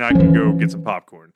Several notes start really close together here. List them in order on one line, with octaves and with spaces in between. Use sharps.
C#4 F3 E3